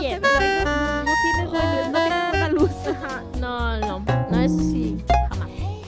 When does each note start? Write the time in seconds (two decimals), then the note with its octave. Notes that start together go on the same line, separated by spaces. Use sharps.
0.24 C#5
0.40 G4
0.65 D4
1.07 A#5
1.53 E4
1.95 E4
2.10 F4
2.33 G4
3.82 G#5
4.09 B2 E3 C4 C#4
4.31 F3 D#4
5.10 B1 F5 G#5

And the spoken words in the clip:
se bien. ve- ay, no, no, no tienes buen, no tienes buena luz. Ajá, No, no, no, eso sí, jamás.